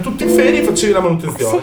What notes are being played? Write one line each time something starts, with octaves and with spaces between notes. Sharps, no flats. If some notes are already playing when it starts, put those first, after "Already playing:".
A3 E4 F4 B4